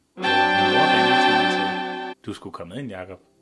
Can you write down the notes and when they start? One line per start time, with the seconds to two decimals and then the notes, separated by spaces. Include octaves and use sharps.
0.20 F#3 C4 D4 G5 A5